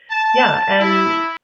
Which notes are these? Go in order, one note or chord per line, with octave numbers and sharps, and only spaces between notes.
A5
E4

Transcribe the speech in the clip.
yeah, and